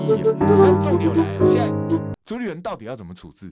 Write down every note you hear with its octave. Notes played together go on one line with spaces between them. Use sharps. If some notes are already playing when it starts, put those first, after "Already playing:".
Already playing: D3 F#3 A3 C#4 E4
A4
A4
G2 D#3 G3
G#4
G4
F#4
F4
E4
E4
G#2 D#3 G#3 C#4 F#4
E4